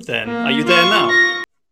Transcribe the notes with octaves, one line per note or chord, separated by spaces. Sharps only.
A#3
F4 C#6
A#6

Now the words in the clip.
Then, are you there now?